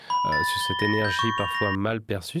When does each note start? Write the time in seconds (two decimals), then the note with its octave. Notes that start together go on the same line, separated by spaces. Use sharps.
0.10 B5
0.32 A6
0.61 G7
0.79 A#6
1.04 G6
1.19 C#6
1.38 F7
1.55 A#6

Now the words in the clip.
sur cette énergie parfois mal perçue.